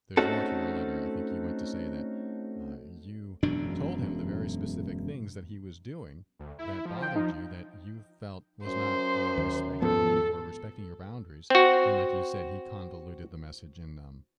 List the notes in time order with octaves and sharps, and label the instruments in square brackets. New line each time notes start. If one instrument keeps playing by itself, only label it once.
[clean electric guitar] A3 C4 C#4 D#4 F#4 A4
[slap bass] E1 F#2 B2 D4
[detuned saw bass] D2
E4
F3
[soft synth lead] G5
D#4
[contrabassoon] F#2 [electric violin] C5
[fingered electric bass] D#2
[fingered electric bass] G#2 F3 B3 [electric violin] A4
[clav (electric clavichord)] C4 F#4